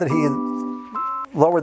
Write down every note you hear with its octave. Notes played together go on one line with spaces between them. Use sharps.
B3 D4 G4 B5 D6
C6 E6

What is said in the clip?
that he lowered